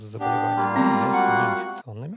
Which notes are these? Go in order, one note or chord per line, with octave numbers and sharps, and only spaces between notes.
B3 D4 G4
G3 A#3 F4
G#3 B3 C4 A#5
F#4 F#5